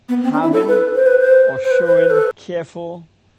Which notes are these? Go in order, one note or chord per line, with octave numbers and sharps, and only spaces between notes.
B3
C4
D4
E4
A4
B4
C5
B4
C5
C5
B4
C5
B4
A4